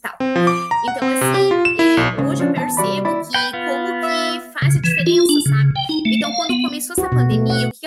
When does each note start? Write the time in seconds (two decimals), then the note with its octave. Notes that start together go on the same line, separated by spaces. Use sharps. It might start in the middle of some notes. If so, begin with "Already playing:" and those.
0.20 C4
0.36 F3
0.47 D6
0.71 A#5
0.88 F#5
1.02 C4
1.21 C3
1.34 G4
1.51 F4
1.65 E7
1.79 E4
1.97 B1
2.18 D#2 G#2 C#3
2.39 F3 C#4 D4
2.56 D#2 E3 B3 A5
2.77 C2 G3 F#4 D5 B5
3.05 D#2 E4 D5 B5
3.34 B4 G5
3.53 B3 F4
4.03 E5
4.62 C#3
4.84 E3
5.06 F4
5.29 D4
5.46 C#3
5.76 G5
5.89 D#4
6.05 A3
6.24 F5
6.49 B3
6.98 F#4
7.12 B2
7.31 A3
7.50 F#5